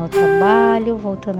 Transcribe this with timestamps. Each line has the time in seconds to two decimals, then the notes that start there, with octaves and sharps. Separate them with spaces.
0.13 G4